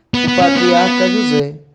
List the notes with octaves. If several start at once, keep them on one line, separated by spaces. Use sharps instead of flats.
B3
B3
C#4
B3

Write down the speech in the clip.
o patriarca José,